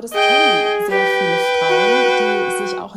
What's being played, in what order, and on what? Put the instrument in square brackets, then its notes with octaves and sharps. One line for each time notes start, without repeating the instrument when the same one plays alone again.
[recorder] G#4 [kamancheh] D#5 G5
[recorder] G4 [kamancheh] B4 G5
[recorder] F#4